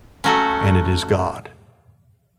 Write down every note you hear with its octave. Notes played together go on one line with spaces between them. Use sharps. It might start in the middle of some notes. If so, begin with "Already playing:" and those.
F#3 A3 C#4 F#4 A4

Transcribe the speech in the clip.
and it is God.